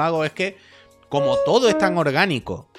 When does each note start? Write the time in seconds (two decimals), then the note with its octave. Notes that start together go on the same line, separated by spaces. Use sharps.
1.15 C#5
1.67 D#4